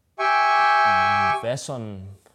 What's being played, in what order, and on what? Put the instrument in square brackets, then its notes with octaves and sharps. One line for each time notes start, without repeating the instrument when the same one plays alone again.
[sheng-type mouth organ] G4 E5 G5 G#5 C#6